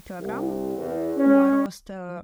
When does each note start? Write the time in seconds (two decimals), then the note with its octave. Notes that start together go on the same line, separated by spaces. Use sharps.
0.19 C2
0.77 E2
1.16 C#4